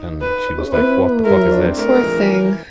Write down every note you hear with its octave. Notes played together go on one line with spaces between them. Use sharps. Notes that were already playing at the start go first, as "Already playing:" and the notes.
Already playing: D#4
B4
E4 B4
E4 A#4
E4
D4
C4
A3 A#4
G#3
F3
E3
E3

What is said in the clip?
and she was like, "What the fuck is this?" Poor thing.